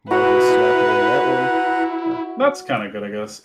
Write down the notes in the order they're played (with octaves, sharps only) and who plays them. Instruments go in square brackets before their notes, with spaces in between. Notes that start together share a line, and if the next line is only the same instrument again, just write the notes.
[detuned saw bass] E4 [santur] F#4 [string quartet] B4 [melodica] F#5 A#5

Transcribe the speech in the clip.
Marvel Snap won that one. That's kind of good, I guess.